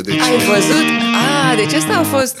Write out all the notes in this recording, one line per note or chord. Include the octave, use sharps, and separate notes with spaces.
D#3
A#3
D#3
A#3
A#3
D#3
D#3
D#3
G#2